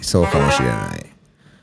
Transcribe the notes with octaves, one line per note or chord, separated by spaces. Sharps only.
G3
C#3
A#2
C#4
G3